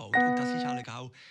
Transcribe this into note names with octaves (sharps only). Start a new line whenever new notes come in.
B3 F#5 A#6